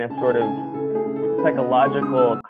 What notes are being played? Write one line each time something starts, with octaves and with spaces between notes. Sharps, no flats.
C#3 A5
G#5
A3 A5
C#3 G#5
E3
C#3 A4
A3
G#4
C#3
A4
E3
C#3 B4
B3 D#5
C#3
C#6
G#3
C#3 D#6
B3 E6